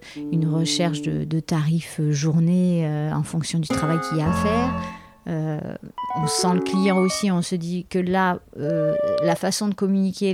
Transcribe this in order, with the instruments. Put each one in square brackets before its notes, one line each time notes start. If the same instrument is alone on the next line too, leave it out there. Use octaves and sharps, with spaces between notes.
[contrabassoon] D3
[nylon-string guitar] C4 [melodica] G#4 F#5
[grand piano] F1 [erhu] C#5 [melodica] A5
[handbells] B5
F#5
A4
F#4
C#4
C#6
C#7
D6
D#5
[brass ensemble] D5